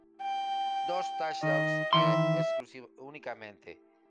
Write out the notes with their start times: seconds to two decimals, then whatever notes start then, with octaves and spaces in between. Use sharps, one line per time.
0.22 G5
1.43 D#3 D#5
1.93 D#3 E3 E5 C6